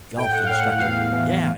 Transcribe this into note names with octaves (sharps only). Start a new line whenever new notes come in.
A2 G5
F#5
A2 F5
F#5
E2 F5
E3